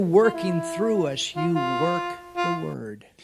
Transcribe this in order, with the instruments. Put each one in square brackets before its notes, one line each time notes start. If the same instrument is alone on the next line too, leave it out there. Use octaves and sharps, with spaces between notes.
[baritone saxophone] F4
E4
F4
F4
F4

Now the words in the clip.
working through us. You work the word.